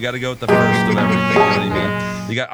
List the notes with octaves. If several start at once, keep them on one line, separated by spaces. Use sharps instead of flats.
F#2 A#2 G#3 G4 B4
B3 C#4
G#4 A5
G#3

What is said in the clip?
got to go with the first of everything. You know what I mean? Yeah. You got.